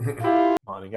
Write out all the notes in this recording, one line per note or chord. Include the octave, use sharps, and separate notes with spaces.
E4 F4 G4